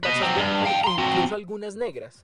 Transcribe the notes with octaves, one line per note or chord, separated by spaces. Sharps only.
B4 D#5
F#3 C4
G2
F5 G5
A#5 C6
C4 F#4